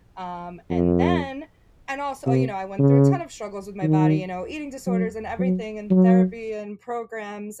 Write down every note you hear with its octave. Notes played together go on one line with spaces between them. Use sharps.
F2
C3
C#3
D#3
F#3
F#3
F#3